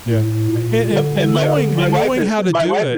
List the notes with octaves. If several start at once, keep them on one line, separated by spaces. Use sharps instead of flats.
A2
A#2
D3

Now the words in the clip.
yeah and, and, and my- knowing, my and knowing is- how to do wife it